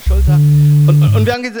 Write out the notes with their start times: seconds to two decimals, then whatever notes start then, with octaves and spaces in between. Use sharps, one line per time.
0.06 C2
0.28 D3
1.08 G#2